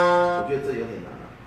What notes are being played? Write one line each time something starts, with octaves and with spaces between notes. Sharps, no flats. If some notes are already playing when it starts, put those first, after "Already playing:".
Already playing: F3